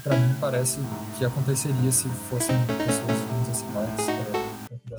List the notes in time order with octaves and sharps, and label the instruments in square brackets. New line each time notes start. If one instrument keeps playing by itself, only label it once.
[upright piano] A2 [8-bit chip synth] C#4 E4
[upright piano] A2
C3
A2
G#2
F#2
F#2
G#2
F#2
G#2
[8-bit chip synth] E4
[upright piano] G#2 [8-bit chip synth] C4 D#4
[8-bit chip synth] A3 C#4
D#4
[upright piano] A2 [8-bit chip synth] A3 C#4
[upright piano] C3
[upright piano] A2 [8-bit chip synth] A3 C#4
[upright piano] C3
A2
C3
A2
G#2
A2
[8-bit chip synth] G#4
D#4 F#4
F#4 A4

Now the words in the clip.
para mim parece que aconteceria se fossem pessoas, digamos assim, mais é, da